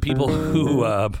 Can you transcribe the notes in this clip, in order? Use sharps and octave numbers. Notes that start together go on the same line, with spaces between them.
C3
F#2 D#3
F#2
C#3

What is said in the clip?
people who uh,